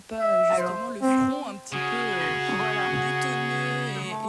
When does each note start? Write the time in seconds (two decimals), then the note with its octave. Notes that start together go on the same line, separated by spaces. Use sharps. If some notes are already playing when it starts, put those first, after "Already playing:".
0.19 E5
0.58 C5
1.02 C4
1.72 C#3 F#4 G#4